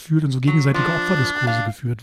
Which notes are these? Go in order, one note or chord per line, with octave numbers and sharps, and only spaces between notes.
F#3
F3 D4
D4 F5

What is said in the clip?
fühlt und so gegenseitige Opferdiskurse geführt